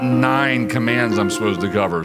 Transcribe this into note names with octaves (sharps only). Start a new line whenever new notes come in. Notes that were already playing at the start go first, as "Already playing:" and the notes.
Already playing: A#3 C4
D#4
F4
F4
F4
F4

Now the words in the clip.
nine commands I'm supposed to cover.